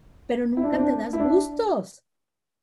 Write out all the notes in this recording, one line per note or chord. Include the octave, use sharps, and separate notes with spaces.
E4
D4
C4
D4
E4
D4